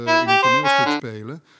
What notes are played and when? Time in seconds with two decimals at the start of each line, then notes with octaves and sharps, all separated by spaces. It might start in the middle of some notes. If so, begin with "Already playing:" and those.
0.08 E4
0.28 G4
0.43 C5
0.64 C#4
0.85 D3